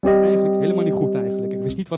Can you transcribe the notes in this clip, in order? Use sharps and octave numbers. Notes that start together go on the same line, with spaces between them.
G3 C4 G4 D#5